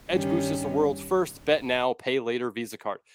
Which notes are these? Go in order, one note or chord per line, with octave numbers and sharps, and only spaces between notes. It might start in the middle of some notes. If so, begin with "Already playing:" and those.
G2 D#3 G3 C#4 G4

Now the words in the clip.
Edge Boost is the world's first bet now, pay later Visa card.